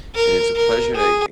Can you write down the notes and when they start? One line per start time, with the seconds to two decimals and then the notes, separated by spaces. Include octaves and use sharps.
0.15 A#4
0.56 A#4
0.96 G#4